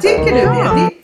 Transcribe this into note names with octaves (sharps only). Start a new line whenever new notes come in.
E2
D2 D#3 E3
B3
C3 G#3
F3 B3 A4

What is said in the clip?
Tycker du ja. det?